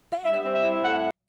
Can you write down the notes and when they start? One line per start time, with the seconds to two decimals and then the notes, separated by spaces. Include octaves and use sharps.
0.24 G3 E5
0.44 C4
0.53 E5
0.63 E4
0.82 A2 F#5